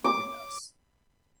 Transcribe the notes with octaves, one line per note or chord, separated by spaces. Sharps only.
D6